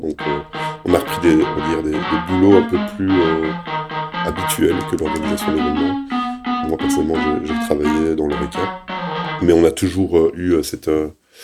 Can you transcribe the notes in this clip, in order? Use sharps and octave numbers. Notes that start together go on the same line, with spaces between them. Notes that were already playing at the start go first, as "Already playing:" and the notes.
D#3
D#3
C#3
D#3
F3
D#3
D#3
F3
F#3
F3
F#3
A#3
G#3
D#3
F3
F3
D#3
D#3
F3
D#3
D#3
F#3
G#3
G#3
B3
C#4
B3
B3
C#4
B3
A#3
A#3
F3
F#3
F#3
F3
D#3
F3
D#3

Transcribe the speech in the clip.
Donc, euh, on a repris des, on va des, des boulots un peu plus euh, habituels que l'organisation d'événements. Moi, personnellement, je, je travaillais dans l'ORECA. Mais on a toujours euh, eu euh, cette, euh,